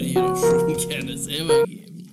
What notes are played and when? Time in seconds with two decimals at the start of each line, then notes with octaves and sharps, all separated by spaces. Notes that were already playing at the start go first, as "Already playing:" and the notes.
Already playing: C#3 F3 B3
0.16 F#4
0.43 C#3 F3 B3 A#4
0.96 C#3 F#3 A#3 C#4
1.49 C#3 A#4